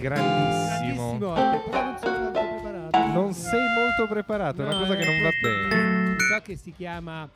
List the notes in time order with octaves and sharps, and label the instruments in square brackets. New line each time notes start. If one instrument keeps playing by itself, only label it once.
[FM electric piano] G#2 [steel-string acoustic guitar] D3 F4 G4 [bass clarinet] E3 [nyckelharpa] F5
[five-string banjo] A3 C4 G4
A4
F#4 G#4 A#4 G5 G#5
A#3 F#4
F4 E5 A5
G#3 A3 E4 F#5 A#5
[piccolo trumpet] F5
[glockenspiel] G7
A#6 C7 E7
E6
[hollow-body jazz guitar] F#3 A3 [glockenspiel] A6
[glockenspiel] F#6 C#7 D7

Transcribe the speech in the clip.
Grandissimo. Grandissimo ospite, però non sono tanto preparato. Non sei molto preparato, è una No, cosa che non va bene. So che si chiama